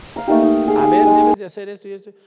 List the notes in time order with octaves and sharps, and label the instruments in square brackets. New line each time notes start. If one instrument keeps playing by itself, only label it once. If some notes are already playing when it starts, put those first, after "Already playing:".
[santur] F5 A#5
A3 A#3 D#4 G4
D#4
G#4 F5
G4 G#4
G#3 G#5